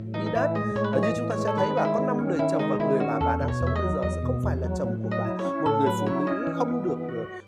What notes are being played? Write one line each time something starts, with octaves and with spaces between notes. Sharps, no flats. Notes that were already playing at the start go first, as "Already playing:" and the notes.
Already playing: A2
E3 D#4
D#4
A2 E4
G#3 D#5
A2 C#5
B4
E3 C#5
D#5
A2
C#5
G#3
A4
D#3 B4
G#3 D#4
E4
D#3
C#4
D#3 E4
G#3 D#4
D#3 E4
C#4 F#4
E2 A4
B2
C#5
E2
E5
D#5
F#3
E2 D#5
B2
E2
F#3
A2
F#3
D#5
E4
C#5
C#4
A2 A4
F#3 B4
E4 C#5
C#4 D#5
E3
B3
E3
F#4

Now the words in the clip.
bi đát. À, như chúng ta sẽ thấy bà có năm đời chồng và người bà bà đang sống bây giờ sẽ không phải là chồng của bà. Một người phụ nữ không được ờ,